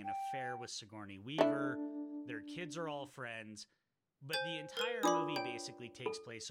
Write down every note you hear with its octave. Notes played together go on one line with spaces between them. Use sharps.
G5
A3 D4 E4
C5 G#5 G6
A#4 B4 D#7
D4 F4 D5 B5 D6 D#6
C#5 G5
A4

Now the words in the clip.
an affair with Sigourney Weaver. Their kids are all friends. But the entire movie basically takes place